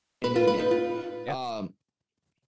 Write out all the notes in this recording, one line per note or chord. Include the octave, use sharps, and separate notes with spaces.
B4
F4
B4
D#4
F4